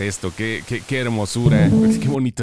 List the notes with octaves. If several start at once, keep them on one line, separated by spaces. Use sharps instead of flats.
D3
A3
E3
C#4
A3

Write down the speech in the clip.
esto, qué, qué, qué hermosura, qué bonito